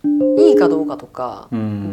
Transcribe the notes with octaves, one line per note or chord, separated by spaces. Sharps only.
D4
C5
G#4
D4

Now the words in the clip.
いいかどうかとかうん。